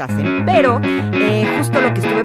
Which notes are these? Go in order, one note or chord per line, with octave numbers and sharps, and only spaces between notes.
G#2
F#3 C#4
G#2
F#3 C#4
G#2
F#3 C#4
G#2
F#3 C#4
A#2
A#3 E4 G#4
A#2
A#3 E4 G#4
A#2
A#3 E4 G#4